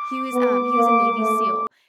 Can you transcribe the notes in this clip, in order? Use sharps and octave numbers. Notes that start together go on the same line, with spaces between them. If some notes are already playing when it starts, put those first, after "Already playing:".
Already playing: D6
B3
A#3
A3